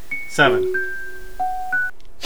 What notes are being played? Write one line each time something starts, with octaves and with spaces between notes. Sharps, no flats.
C#7
F#4
G6
F#5
F#6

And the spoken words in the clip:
Seven.